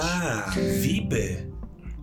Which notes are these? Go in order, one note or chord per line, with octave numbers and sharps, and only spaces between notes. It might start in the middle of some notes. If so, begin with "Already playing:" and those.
F2 A2 C3 G3 C4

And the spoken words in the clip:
A, VIP VIPy.